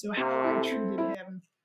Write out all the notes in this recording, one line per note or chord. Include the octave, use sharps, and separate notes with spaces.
C3 C4
E4 A4
C4
E4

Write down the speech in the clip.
So how I treated him